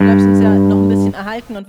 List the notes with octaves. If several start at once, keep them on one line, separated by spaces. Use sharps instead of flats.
G2